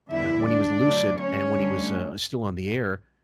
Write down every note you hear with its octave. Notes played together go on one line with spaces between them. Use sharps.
E2 D3 G3 E4 E5
D4 D5
D2 D3 F#3
C#4 C#5
D2 D3 G3 D4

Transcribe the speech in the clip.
uh, when he was lucid and when he was uh, still on the air,